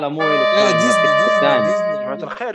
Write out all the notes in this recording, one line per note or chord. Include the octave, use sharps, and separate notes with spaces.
G#3 D5